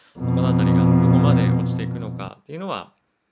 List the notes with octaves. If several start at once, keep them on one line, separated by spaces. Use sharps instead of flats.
F2 B2